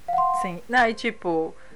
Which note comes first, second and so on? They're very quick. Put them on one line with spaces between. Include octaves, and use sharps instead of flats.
F5 F#5 C6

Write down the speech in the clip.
Sim. Não, e tipo,